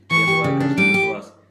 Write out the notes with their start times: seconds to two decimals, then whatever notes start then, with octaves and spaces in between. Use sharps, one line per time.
0.11 E3 C#6
0.28 G4
0.44 C#3
0.60 D4
0.78 G3 D6
0.94 G4